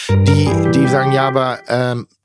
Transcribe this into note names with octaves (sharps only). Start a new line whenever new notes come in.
G2 A#4
A#4
E3 G3 G#4
G4
G4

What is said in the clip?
die, die sagen, ja, aber ähm,